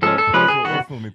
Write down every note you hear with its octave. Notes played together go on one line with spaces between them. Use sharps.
F3 G#3 C#4 A4
A4
F3 G#3 C#4 B4
G#4
D#3 G3 B3 F#4